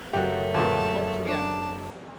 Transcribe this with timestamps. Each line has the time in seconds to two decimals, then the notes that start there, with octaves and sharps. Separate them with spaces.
0.13 F#1 F#2 A3 F#4 G4
0.54 D2 G2 A#2 F#4 G#4 A5
1.24 D4 A5